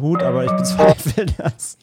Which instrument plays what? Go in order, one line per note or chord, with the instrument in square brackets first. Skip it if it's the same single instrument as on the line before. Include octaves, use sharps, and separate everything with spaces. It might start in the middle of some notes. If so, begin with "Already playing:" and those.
[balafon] F3 C#5
F#3
[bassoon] D#3 [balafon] G4 G5 G#5